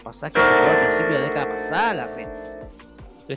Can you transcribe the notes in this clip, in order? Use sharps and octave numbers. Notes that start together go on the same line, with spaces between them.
A3 D4 D#4 F#4 A#4 C5